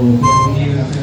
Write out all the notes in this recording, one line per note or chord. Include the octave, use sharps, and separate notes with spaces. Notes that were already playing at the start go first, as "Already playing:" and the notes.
C6